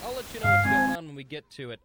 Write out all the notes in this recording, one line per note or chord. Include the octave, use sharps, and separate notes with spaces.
G2 F5
G#3 C4 G#5